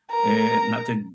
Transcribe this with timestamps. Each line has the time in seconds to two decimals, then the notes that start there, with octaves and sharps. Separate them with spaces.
0.11 A#4 A#5